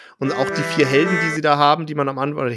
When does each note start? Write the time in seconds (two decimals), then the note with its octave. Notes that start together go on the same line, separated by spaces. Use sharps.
0.22 G3
0.50 E3
0.78 G3
1.06 A3